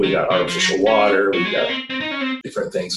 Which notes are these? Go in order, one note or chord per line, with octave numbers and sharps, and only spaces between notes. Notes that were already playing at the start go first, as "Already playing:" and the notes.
D#3
F3
F3
F#3
C#4
F#3
G#3
A#3
C4
C4
D#4
C#4
C4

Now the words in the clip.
We've got artificial water, we've got different things.